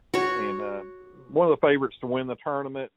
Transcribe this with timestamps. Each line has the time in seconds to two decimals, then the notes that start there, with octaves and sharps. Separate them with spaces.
0.14 F#4 C#5